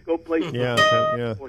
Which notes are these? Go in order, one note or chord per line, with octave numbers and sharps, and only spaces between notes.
D#5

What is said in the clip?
Go play yeah, ten, yeah,